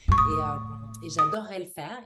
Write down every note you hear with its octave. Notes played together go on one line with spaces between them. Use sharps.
F#2 C#6
A2 D#6
D#6